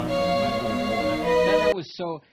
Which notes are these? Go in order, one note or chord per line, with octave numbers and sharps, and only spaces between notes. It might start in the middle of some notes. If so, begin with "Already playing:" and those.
Already playing: F3 B3 D#4
C#5 F5
B2 G#3 B3
C#5 F5
F3 A#3 D#4
B4 D#5